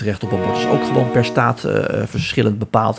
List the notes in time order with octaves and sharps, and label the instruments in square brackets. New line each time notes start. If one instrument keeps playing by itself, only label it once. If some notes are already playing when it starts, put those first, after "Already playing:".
[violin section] A#3 D#4 F#4 A#4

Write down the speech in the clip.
recht op abortus ook gewoon per staat uh, verschillend bepaald.